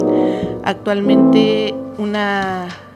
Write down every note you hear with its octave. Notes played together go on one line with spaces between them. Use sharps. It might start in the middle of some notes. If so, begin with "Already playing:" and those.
Already playing: A#2 F#3 B3 D#4 G#4
E3 A3 C4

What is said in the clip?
Actualmente una,